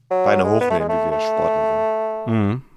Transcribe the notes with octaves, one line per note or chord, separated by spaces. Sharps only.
F#3
G#3
B3
A3
G#3
A3
A3